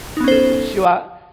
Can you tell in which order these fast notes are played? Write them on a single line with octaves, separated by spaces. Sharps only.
D#4 B3 C#4 C5 A4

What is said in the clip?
主は、